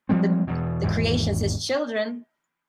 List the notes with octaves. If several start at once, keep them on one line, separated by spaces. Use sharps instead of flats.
F3 G3 G#3 C4
E2 B2
G#1 E2 G#2 E3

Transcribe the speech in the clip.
the the creations, his children,